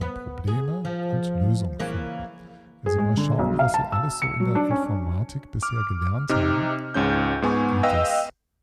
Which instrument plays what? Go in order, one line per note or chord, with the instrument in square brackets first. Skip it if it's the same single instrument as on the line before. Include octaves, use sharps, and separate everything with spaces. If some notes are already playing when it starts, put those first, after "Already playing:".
[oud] B3
G#4
F3
C#3 E3 A#3
[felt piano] G#4
G#3
D3
B1
F5
A5
E6
C#7
F#3
D4
C#4
[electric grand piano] D6 F6
C3 D#4 D6 F6
C#2 G#2 C#4 G6
G#2 B3 G#5 C#6
B4 D#5 F5 G5 E6 A#6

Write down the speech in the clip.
um Probleme und Lösungen finden. Wenn Sie mal schauen, was Sie alles so in der Informatik bisher gelernt haben, geht es